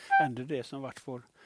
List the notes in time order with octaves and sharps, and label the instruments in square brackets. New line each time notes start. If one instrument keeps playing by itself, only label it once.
[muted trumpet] G5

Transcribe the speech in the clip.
ändå det som varit vår